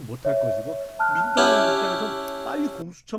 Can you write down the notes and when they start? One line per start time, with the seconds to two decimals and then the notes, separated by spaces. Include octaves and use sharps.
0.25 C#5 E5
0.99 A5 F6 F#6
1.37 C#4 E4 G4